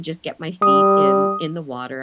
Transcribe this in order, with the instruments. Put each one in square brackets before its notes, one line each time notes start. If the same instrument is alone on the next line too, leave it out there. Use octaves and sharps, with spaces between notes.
[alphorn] G3 [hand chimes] D#6